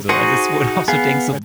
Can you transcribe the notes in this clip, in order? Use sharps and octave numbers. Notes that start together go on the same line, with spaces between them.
D#4 F#4 G#4 C5 C#6
B3 G#4 F5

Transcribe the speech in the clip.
so. Also es wurde auch so denkst so, Wetten,